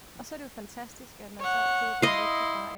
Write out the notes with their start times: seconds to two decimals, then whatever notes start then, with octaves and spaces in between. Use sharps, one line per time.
1.39 C#5 F#5
2.02 E4 D#5 F5 C6